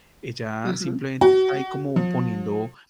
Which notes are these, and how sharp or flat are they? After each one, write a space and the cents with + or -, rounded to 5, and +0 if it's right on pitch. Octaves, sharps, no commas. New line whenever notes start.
F#4 +30
F3 +40